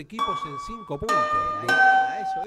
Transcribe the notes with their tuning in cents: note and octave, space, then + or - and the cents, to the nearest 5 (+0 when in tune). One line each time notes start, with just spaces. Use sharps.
C#6 +45
D#5 -45
G5 -35